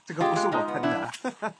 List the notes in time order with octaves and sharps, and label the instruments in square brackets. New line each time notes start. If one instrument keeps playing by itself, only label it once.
[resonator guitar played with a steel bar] G#3 F4 G4
G#3
G#3 D#4 F4
B3
E3 D4 E4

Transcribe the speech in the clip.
这个不是我喷的，